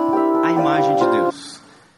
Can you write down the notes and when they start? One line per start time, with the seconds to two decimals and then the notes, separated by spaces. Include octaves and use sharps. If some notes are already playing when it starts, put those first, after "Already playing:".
Already playing: C4 D4 E4 D5
0.13 G4 A#4 E5
0.35 D4
0.56 G4 D5 F5
0.78 G3
1.00 D4 F4 C5